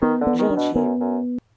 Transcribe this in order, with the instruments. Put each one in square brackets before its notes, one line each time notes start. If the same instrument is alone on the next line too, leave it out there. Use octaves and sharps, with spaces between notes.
[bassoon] D#3 [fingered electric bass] B3
[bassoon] D3
[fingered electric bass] B3
[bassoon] D#3
[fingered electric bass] D4
[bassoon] B2
[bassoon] F#2 [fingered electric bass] B3
[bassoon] F#2